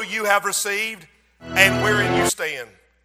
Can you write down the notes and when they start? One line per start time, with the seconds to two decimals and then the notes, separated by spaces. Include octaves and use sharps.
1.39 E2 B2 E5 F#6
1.85 C4 F4 A4 C#5 F#5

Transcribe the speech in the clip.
you have received, and wherein you stand,